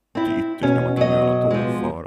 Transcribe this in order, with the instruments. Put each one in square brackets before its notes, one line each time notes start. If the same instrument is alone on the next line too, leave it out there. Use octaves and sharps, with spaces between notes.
[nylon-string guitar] C4 E4
[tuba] B2 [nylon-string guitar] C#4
[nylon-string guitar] F#3 D#5
F3 G#3